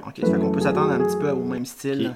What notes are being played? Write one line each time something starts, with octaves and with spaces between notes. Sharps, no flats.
F#2 E3 A3 B4
A4
G#4
F#4
G#4
G#4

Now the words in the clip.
Bon, ok. Ça fait qu'on peut s'attendre un petit peu au même Qui style.